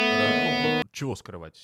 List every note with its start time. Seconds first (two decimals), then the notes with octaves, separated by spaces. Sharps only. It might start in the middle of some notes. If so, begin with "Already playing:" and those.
Already playing: A3 B3
0.25 D#2
0.64 D#3